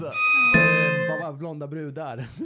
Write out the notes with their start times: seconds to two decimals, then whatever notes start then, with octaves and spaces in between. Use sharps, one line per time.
0.14 D#6
0.54 E3 A3 C5 A6